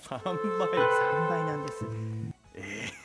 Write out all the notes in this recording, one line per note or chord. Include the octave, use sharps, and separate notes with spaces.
A4 C5
B4 G5 C6 F#6
A2